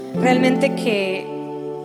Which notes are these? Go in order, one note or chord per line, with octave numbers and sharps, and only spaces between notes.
F3
C4
A3